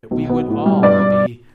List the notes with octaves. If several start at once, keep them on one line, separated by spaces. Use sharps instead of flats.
B1
B3
A2
G3
G2 D5
G2